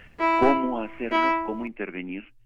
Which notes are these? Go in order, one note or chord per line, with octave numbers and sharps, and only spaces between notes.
E4
E4